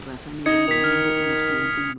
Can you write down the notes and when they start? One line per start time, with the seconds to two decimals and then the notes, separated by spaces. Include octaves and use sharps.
0.46 D#4 D#6 G#6 C#7
0.68 D#3 B6 F7
0.84 F6